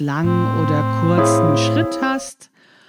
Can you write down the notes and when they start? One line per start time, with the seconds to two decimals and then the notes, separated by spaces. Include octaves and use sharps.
0.24 A2 C4
1.18 E4 G#4 C#5 F5 D#6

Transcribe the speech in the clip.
langen oder kurzen Schritt hast